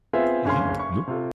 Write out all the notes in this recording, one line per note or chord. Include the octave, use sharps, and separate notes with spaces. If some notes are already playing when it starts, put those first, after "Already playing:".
B3 C4 F4 G#4 E5
F#1 D2 C#4 G#4 F5 C6
C#6
C3 F4 A4